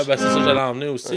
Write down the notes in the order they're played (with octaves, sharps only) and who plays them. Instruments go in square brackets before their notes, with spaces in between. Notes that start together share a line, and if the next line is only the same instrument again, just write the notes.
[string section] G#2 G3 G#3 C4